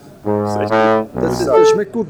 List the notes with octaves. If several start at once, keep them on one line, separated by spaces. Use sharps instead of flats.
G#2
A2
B1
A4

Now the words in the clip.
Das ist echt gut. Das, ist, das schmeckt gut.